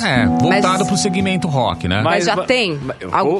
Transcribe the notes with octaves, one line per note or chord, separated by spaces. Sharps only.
E3 B3 C#4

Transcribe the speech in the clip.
É, voltado Mas- pro segmento rock, né? Mas, Mas já tem algo Oh.